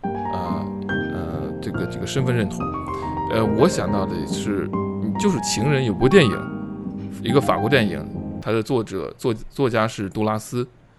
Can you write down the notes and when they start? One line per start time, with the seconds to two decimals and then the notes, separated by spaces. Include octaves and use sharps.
0.04 G2 G3 A#3 G5
0.15 G#5
0.25 A#5
0.36 A#5
0.46 G2 G3 A#3 C6
0.89 F2 C3 D#3 A#3 G6
1.32 F2 C3 D#3 A#3
1.74 A#1 A#2 F3 A#3 F6
2.17 A#1 A#2 F3 A#3
2.60 F1 D#2 D#3 D#6
2.74 C#6
2.88 C6
3.02 F1 D#2 D#3 A#5
3.17 A#5
3.31 C5
3.44 F1 D#2 D#3 G#3 A#4
3.59 C5
3.73 C#5
3.88 F1 D#2 D#3 G#3 A#5
4.31 G#1 G2 G3
4.73 G#1 G2 G3 C6
5.15 A#1 A#2 G3 A#3 A#5
5.37 G#5
5.58 A#1 A#2 G3 A#3 G#5
6.01 G#1 G#2 D#3 G3 A#3 G5
6.11 C#6
6.22 D#6
6.32 F6
6.43 G#1 G#2 D#3 G3 A#3
6.85 G#1 G2 D#3 G3
7.28 G#1 G2 D#3 G3 G5
7.43 F5
7.57 G5
7.72 G1 F2 D#3 G#3
8.14 G1 F2 D#3 G#3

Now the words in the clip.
呃呃这个这个身份认同。呃，我想到的是，你就是情人有部电影一个法国电影，它的作者作作家是杜拉斯，